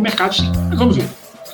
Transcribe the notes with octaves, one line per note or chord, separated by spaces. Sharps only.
F2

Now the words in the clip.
o mercado, sim. Mas vamos ver.